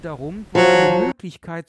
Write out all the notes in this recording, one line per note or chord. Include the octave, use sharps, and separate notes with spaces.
F3 F#3